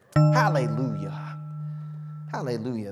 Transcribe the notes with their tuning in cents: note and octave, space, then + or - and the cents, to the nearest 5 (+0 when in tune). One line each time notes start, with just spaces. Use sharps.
D#3 -45 E6 +20